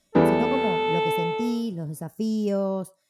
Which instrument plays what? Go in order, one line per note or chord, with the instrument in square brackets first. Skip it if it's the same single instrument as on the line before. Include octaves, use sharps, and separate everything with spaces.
[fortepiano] E2 E3 G3 [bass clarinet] A4